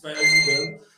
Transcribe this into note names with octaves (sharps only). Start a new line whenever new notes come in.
C7